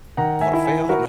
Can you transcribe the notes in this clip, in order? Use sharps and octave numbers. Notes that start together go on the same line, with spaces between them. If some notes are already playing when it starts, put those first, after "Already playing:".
D#3 F#5 A#5
E5 G#5
E4
E5 G#5
E4 F#4 A#4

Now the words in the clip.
Morfeo, no